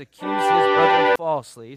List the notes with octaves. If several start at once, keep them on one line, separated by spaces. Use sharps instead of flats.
D4 G4 B4